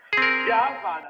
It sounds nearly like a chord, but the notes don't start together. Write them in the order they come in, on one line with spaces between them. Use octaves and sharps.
G#4 C4 A#4